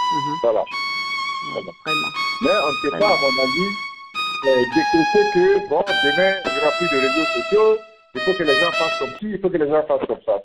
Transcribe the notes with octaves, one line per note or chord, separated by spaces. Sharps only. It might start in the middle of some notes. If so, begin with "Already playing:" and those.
Already playing: B5
C#6
D#6
C#6
D#6
C#6
D#6
A#5
G#5
G5
E5
D#5
D#5
E5